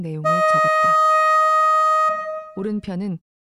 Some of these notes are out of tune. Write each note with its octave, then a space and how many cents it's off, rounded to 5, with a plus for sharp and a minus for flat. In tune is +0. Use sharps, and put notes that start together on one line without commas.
D#5 +10